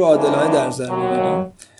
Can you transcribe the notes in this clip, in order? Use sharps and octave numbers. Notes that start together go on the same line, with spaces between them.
C#3 E3 G#3 A#3 C4 D4
D#2 F#3